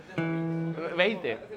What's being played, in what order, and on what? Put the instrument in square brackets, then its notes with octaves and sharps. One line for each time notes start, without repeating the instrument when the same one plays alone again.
[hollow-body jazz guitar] E3